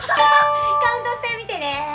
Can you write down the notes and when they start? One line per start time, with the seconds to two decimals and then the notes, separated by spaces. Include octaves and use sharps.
0.17 D5 A5